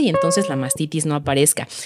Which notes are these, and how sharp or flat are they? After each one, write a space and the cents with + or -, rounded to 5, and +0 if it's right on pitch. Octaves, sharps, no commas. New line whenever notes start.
C#5 -20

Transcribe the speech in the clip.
y entonces la mastitis no aparezca.